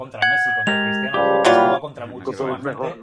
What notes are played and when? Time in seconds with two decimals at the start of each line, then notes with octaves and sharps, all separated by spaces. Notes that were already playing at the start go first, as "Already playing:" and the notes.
0.22 F#5 G#6
0.67 G#3 G4 A#4 F7
1.14 C#2 F3 G3 G4
1.45 A#2 E3 F#3 G3 F4